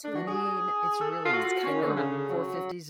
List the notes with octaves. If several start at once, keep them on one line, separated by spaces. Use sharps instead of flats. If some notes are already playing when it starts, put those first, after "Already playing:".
D4
F#4
G#4
A4
F4
F#4
C#4
D3
C#3
F#3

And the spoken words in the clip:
two I them. mean, it's really it's kind of four fifties